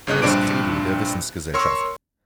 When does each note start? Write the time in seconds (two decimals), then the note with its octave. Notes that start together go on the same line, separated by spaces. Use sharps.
0.07 G1 C#3 D#5 F#6
0.22 A#1 G2 C4 D4 D6 D7
1.54 A#4 C#5 C6 C#6 E6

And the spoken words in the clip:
das Credo der Wissensgesellschaft.